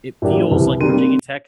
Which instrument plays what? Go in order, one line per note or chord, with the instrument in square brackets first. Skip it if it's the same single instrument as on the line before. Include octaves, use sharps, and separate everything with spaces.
[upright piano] A2 F#3 A#3 D4 G4
C2 C3 E3
[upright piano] D#3 G3 A#3 [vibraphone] C4